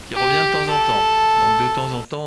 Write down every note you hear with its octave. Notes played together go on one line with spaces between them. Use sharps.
G4
A4